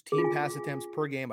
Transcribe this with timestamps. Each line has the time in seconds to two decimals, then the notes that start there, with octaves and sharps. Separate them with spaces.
0.12 G#4
0.18 F4
0.24 G#5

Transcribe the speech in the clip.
Team pass attempts per game.